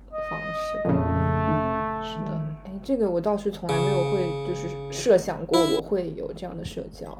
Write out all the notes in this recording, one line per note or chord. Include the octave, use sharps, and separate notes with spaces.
D#5
F2 A#2 C#3 A3
C#3
E4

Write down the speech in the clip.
方式吧。嗯，是的，哎，这个我倒是从来没有会就是设想过我会有这样的社交。